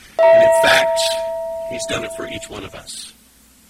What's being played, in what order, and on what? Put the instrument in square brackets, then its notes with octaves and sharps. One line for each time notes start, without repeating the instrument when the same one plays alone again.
[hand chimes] E5 A#5